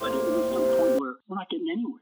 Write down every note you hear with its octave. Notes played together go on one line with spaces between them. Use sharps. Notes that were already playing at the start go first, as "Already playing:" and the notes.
Already playing: A2 G4 C5 D5
A#3
A2
C3
A#3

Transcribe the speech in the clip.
But it, it was to the point where we're not getting anywhere.